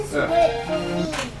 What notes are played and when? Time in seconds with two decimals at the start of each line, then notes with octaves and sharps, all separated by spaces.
0.24 A#4 F5 G5 G#5
0.62 F3 F6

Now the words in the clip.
Yeah. for me.